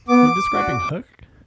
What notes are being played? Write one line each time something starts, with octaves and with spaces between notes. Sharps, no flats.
B3 D6
D4 F#4